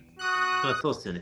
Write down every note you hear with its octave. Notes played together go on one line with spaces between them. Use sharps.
F#4 D#6 F#6